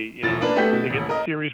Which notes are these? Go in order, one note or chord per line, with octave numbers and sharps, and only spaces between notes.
E1 F3 A6
A#3 D4 B4
A3 B3 F#4 G4 G6 B6
B2
D#1 A1
A#4 D#5